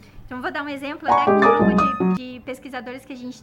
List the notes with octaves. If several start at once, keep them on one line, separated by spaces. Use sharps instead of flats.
F#5 G#5 A#5 B5 C#6
G#3 G4
A#4 G#5 A#5 D6 D#6 A6
C2 F#3 G#3
D#6
F#3